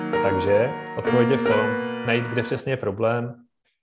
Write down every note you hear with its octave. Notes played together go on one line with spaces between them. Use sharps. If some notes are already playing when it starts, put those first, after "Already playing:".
Already playing: D#3 F#3 A#3
A#4
B2 A#3
A#4
B4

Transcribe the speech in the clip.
Takže odpověď je v tom, najít, kde přesně je problém,